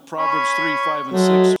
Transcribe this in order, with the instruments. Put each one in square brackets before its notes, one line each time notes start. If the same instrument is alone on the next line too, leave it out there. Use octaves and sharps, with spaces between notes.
[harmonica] C#4 B5 C#6
[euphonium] F#3 [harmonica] G#3 A3